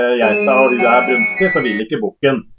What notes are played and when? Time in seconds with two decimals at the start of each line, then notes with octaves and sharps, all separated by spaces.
0.22 G#3 G#4 D#7
0.31 E7
0.40 D#7
0.50 D#7
0.79 F#3 F#4 C#7
1.08 C#7
1.37 B6
1.64 A#6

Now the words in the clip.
geita og hun er brunstig, så vil ikke bukken